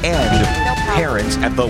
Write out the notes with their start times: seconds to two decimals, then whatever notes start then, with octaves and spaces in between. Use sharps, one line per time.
0.13 F#5
0.48 A5
0.89 G#4
1.22 C4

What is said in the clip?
And parents at the